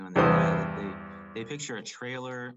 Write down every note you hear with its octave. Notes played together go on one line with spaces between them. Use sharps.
E2 G2 E3 C5 D#6